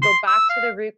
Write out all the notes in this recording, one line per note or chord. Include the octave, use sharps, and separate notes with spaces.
C6
E6
F5